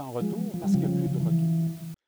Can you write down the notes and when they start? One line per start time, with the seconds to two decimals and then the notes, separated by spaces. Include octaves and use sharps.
0.21 F3 G#3
0.54 F3
0.64 G3
0.74 C#3 F3
1.20 E3